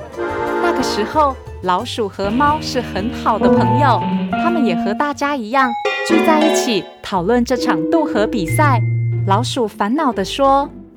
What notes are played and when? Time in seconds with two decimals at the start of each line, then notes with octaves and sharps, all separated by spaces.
0.17 A#3 D4 F4 G#4 A#4 C5
2.24 D#2
3.41 A#3 B3 B4
3.57 A#2 A5
4.01 F#3 G3
4.33 A#3 F5
5.62 G#5
5.85 G#4 C5 G5 D6 F7
6.10 A3 B3 F#4 A4 C5 F#5
6.23 A3
6.41 F#4 D5 E5 F#5 G#5
7.55 D#4 E4 B4
8.48 A#2 C7